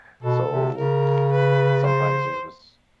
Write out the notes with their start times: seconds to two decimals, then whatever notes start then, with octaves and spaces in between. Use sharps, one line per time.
0.23 B2 A4
0.50 C3
0.77 C#3 A#4
1.32 B4
1.86 C5